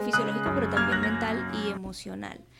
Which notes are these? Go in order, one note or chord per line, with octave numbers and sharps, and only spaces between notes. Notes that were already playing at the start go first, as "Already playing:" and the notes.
Already playing: G#3
C#3 D#6 F#6
F#2
A#3 F6 G#6
F#6 A#6
A#6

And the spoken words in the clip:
fisiológico, pero también mental y emocional.